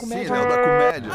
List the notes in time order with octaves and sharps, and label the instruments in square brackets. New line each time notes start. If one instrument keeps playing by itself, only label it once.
[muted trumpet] B3